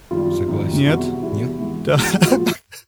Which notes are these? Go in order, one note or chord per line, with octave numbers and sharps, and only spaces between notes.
F#2 D#3 G3 F4
F#2 D#3 G3
E2 C3 E3 G3 F#4
F#4
E2 C3 E3 G3
G#2 E3 G#3
G#2 E3 G#3 F#4
F#4
F4
A#2 F3 G#3